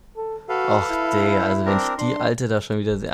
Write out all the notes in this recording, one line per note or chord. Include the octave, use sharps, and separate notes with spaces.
A4
F#4 A4 B4 F5
E4
C4 D4 A#4
D4 C6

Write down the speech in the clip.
Och, Digga, also wenn ich die alte da schon wieder sehe.